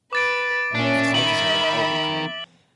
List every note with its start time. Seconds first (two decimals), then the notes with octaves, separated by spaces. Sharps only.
0.13 B4 D6 A6 D7
0.75 A#2 C#4 D4 E5
1.14 D#3 B5 F#7